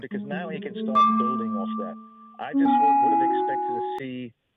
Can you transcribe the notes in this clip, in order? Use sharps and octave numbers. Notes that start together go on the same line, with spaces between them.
G#3
F#3
G#3
A3
D6
C#4
B3 G#5
E4
F#4